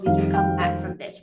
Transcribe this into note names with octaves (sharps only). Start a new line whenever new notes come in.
F2 D#3 G3 F5
G5
F5